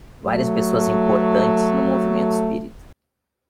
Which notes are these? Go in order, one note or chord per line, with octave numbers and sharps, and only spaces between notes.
F#3 A3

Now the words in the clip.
várias pessoas importantes no movimento espírita.